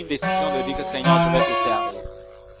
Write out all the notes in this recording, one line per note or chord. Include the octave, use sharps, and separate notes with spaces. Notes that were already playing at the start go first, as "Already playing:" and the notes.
F#3
E3
F4 C#5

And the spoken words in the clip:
une décision de dire que Seigneur, je vais te servir.